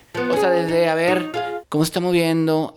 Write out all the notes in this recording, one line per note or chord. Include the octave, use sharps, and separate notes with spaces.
F3 B3
C#4 G#4
D#4
D#4 C#5
F4 G#4 F5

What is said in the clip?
O sea, desde a ver cómo se está moviendo.